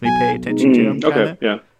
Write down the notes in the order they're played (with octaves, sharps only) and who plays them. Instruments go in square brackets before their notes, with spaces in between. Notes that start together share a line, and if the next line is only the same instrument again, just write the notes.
[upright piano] B1 [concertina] G#5
[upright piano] B2 G#3 D#4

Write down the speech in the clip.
me pay attention to him Mm, okay, kinda. yeah,